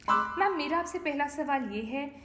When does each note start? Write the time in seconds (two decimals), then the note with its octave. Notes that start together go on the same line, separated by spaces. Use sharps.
0.08 B5 C6 D6 E6 F#6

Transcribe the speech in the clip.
मैम मेरा आपसे पहला सवाल ये है